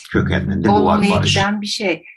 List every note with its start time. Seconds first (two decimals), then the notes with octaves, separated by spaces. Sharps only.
0.14 F#1 F2 C#3 G3
0.31 F#3
0.48 G3
0.65 G#3
1.01 F#3
1.14 A1 G2 D3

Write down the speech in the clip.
Kökeninde bu var barış. giden bir şey.